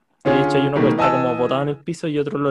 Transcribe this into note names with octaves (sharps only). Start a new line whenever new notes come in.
D3 C#4 F4 G#4
B2 D#3 G3 A3 A#3
E3 D#5 G#5 A5 E6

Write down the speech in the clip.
y de hecho hay uno que está como botado en el piso y otro lo